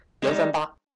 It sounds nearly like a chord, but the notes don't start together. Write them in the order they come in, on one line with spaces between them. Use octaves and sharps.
G#3 G3 D#4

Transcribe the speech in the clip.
幺三八